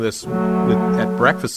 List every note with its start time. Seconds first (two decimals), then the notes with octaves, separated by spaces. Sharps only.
0.23 F#3 A3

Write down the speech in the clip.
this with at breakfast